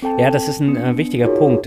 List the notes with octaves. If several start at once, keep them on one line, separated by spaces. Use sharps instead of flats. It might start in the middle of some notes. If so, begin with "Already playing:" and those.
C4 A4 G5 A5
B3 D4 D#6 C#7
D#4 F4 F#4 G#4 A#4 C#5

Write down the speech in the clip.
Ja, das ist ein äh, wichtiger Punkt.